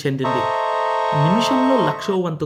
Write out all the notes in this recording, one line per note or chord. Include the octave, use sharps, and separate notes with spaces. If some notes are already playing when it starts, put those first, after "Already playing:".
A4 C5 D#5 E5 A#5 C#6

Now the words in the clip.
చెందింది. నిమిషంలో లక్షో వంతు